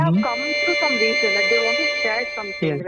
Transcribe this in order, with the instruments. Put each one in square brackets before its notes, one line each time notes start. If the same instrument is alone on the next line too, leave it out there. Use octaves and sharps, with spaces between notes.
[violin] D5 C7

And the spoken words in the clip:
have Mhm. come through some reason that they want to share something, Yes.